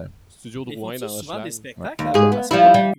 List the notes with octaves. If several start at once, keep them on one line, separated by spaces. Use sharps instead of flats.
D#2
G#2 G#4
B3
F3 G3 E4
G3